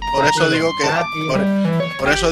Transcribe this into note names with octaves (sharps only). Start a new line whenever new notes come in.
A#5
F#6
C6
A5
D6
G3
E3
C#5
G4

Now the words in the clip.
por eso digo que por, por eso